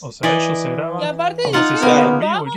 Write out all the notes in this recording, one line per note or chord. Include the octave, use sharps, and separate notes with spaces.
E3 D5 D#5
D#4 F4 F#5
C#3 A#3 B3